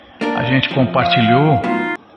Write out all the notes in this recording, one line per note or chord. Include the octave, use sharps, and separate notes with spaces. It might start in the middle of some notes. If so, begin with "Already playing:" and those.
A#3 D4 A#4
F3
F5
A2 F#3 B3 D#4 F4